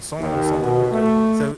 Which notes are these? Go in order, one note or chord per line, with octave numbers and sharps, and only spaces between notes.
D#2
B2
A3